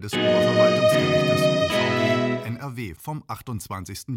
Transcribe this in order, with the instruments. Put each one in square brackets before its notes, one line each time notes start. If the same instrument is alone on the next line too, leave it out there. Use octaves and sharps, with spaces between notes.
[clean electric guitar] A#2 F#3 B3 D#4 G#4 [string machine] D#5
[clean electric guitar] D#2 C#3 F#3 B3 D#4
[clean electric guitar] B2 G#3 B3 E4 [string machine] E5